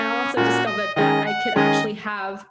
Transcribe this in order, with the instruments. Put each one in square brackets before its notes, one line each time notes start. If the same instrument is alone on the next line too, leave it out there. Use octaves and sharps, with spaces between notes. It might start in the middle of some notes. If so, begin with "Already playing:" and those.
Already playing: [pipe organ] C#4
[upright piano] A#2 A#3 C#4 [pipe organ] F#4
[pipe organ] D#5
[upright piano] D#3 G#3 C#4 [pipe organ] D#5
[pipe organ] F#5
[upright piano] D#3 G#3 C#4 [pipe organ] D#5